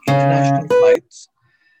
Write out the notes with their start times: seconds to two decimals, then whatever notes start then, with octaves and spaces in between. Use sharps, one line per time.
0.08 C#3
0.70 B4